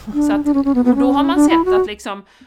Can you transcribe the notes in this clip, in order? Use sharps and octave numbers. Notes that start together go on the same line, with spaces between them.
D4
D4
C#4
C#4
B3
B3
C#4
D4
E4
F#4